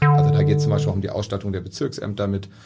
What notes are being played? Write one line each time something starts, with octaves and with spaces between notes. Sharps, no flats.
D3